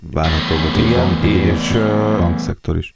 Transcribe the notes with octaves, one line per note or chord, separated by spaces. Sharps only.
E2 A2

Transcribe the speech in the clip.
várható volt, hogy Igen, a bank és, és bankszektor is.